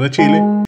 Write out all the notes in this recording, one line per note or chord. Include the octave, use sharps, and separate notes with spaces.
G#3